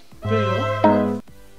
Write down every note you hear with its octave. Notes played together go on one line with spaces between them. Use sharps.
G#2 C5 E5
G#3 B3 D#4